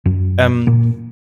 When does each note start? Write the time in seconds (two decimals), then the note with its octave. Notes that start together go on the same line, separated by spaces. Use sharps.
0.06 F#2 F#3
0.67 A#2 A#3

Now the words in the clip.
Ähm,